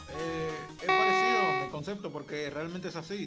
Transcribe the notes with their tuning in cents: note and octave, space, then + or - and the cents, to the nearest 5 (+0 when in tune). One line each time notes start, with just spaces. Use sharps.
F#4 +0
F#4 +30